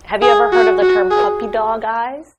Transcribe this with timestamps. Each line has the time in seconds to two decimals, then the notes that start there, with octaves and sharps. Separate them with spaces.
0.22 G#4
0.52 F#4
0.82 F#4
1.11 G#4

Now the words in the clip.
Have you ever heard of the term puppy dog eyes?